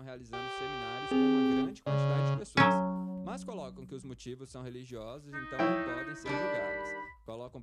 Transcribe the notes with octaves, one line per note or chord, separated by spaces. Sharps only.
G4
C4 G#4
C#3 D5
F#3 C#4
D#4
E4 C#5 G5
D#3 G3 D4 B5